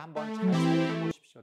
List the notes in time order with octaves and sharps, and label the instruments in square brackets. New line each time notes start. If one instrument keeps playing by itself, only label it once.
[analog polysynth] A3
[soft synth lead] F#3
[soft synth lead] E3 [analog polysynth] C4 E4 G4
[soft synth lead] E3 [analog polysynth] A3